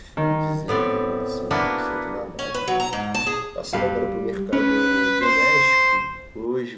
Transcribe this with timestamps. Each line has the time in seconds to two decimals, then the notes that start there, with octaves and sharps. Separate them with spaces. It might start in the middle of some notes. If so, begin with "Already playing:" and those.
0.17 D#3
0.68 A2 B3 C4 D5
1.51 A#3 B3 D4 E4 F#4 B4
2.39 C#4
2.54 B4
2.68 F#3
2.80 A#5
2.93 G#2
3.14 A5
3.27 G#4
3.73 G3 F5
4.53 C#4 B4
5.21 C5